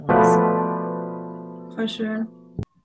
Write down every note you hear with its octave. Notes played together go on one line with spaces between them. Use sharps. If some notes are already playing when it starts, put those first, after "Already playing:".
B2 F3 A3 B4 D5